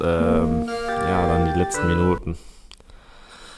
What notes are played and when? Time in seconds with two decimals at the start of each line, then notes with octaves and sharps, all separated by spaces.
0.20 G#3 A#3
0.68 A#3 F5 F6
0.88 G4 A6
1.74 D3 B4 E6